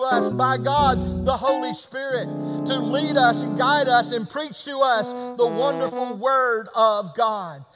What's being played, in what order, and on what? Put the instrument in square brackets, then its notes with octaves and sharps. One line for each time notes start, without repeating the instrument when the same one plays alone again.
[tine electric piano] G#3 D4 F#4 G4 C5
B2
A#1 E2 F#3
D#4 F#5 A5
[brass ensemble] D3 F3 G#3 A3 C4 D4
[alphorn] B3
E3
B3